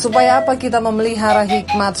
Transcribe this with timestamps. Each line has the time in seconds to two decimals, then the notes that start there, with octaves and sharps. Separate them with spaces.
0.13 E5
1.29 F#5
1.49 F#5
1.69 G#5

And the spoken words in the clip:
Supaya apa kita memelihara hikmat?